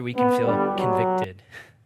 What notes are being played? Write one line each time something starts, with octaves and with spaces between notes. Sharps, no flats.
B3
G1 G2 D3 G3
F#3